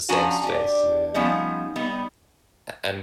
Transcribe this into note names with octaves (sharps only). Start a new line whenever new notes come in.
F3 C#4 D4 F#4 G#5 A#5
D4 G4
F3 G3 B3 C#4 D#4
G3 B3 D#4